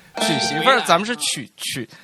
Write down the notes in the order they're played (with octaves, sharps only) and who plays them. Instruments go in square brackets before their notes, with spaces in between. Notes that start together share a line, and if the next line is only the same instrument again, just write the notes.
[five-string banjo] A3 A#3 [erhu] G5